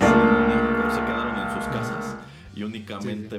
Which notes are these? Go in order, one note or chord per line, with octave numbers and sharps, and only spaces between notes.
C#2 A3 A#3 D4 F4